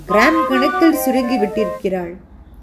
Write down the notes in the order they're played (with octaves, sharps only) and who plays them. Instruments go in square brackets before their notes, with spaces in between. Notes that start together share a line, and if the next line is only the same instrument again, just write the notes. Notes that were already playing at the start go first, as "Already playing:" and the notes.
[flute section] F#4 C6 D#6
C5
F#4 D6 F#6
F#4
C5 D#5 G5
C5
D5 F#5
A4
D#5
C5